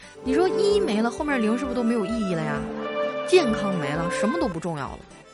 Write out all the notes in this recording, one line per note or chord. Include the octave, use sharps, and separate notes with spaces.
D3 G3 C4 A4
G3 D4 D5
E5
D3 A3 C4
D5
D3 C4 D5
C5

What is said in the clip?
你说一没了，后面零是不是都没有意义了呀？健康没了，什么都不重要了。